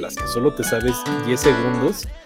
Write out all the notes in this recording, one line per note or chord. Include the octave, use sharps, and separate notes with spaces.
D5
F#5 G#5
B3
D3 D4
C#4 D4 F#4 G#4 A4 B4